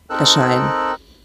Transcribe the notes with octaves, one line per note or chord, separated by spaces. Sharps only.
C4 D#4 A4 A#4 E6 F#6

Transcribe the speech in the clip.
erscheinen.